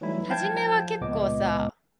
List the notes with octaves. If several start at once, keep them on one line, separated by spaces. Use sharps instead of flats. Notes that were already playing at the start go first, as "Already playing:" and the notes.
E3 F#3 G3 A3 D#4 E4
F3 F5 G5 A5 G6 G#6
C#2 A#2 G#3 B3 D#5 D6